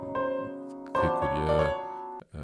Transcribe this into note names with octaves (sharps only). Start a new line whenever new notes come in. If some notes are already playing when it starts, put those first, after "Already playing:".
Already playing: C#3 F#3 B3 D#4
C5
F#3 B3 D4 F4 C5
C#5
D5
C#5